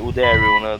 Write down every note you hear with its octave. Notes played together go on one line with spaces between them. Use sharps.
B5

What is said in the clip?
O Daryl, né?